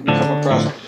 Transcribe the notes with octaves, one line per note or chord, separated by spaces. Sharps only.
A2 D3 F3 D4
A2 F3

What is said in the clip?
can come across.